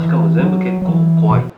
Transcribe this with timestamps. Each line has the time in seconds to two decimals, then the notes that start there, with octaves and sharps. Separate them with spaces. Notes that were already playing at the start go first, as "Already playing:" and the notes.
Already playing: E3
0.40 F#3
0.82 F#3
0.89 E3
1.31 B2